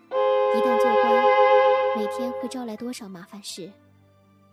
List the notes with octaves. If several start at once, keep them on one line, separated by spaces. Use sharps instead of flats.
G#4 C5